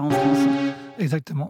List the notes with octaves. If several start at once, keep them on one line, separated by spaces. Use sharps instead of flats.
C#3 C#4 G4 G5